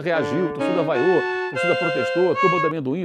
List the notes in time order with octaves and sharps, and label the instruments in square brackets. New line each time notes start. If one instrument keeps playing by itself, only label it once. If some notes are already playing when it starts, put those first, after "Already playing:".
[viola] D3 [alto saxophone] D4
[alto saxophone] C#4 [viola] D#4
[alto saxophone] F#4 [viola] A5
[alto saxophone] C5 [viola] F5
[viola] C#5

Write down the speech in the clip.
reagiu, a torcida vaiou, a torcida protestou, a turma do amendoim,